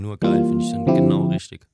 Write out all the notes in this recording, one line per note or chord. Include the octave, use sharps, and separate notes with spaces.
E3 G3 A#3 F4
D3 F3 C4 E4 G4